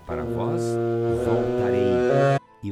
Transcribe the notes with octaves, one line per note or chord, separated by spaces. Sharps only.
B2
A#2
B2
A#2
B2
C#3